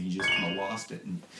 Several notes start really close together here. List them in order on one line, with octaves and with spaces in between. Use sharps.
G#6 C#7 F#7 F7 D#7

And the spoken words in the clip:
He just kind of lost it and,